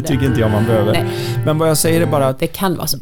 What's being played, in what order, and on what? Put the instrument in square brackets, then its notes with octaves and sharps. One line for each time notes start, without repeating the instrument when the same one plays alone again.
[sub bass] F2 [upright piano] D3
[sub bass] G2
[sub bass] A2 [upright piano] D#3
[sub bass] G2 [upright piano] F3
[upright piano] G3
[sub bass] G2
[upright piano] G3
[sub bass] A#2 [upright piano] F3
[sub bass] A2
[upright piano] G3
[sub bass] C3
A#2
[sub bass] A2 [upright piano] A3
[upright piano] A#3
C4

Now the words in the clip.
det tycker inte jag man behöver. Nej. Men vad jag säger är bara att Det kan vara så.